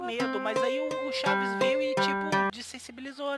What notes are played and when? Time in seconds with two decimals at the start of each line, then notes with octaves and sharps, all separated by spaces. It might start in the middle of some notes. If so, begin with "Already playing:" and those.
0.20 C4
0.56 C5
0.91 C5
1.26 G3
1.61 C5
1.97 G3
2.32 G3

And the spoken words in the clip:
medo, mas aí o, o Chaves veio e, tipo, desensibilizou,